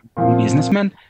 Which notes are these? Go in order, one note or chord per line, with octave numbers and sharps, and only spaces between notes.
A#2 F3 C4 F4